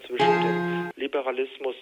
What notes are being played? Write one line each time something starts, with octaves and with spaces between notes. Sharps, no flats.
F3 G#4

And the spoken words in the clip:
zwischen dem Liberalismus